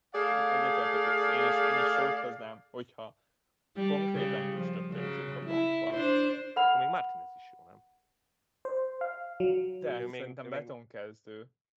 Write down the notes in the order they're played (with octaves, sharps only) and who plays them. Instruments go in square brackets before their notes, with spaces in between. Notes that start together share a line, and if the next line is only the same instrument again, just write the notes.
[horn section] A3 G#4 D5 F5
[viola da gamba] G3
C#3 G3
F3
C#3 F#3
E4
D4 C5
[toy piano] A#4 B4 F#5 B5
[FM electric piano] C5
F5
F#3